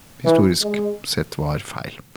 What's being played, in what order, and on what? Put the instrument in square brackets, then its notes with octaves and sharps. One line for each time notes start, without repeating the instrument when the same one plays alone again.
[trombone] E3
G#3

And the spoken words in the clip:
historisk sett var feil.